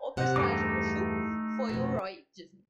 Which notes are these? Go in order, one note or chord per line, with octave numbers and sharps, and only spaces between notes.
C3 F#5
E2 G2 A3 D#4 D6
F2 B2